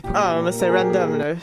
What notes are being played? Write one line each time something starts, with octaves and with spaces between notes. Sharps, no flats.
A#2 G4
A#2
A#3
A#2 A#4
G#4
A#3 G4
G#4
A#2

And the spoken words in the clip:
pas... Ah, mais c'est random, là.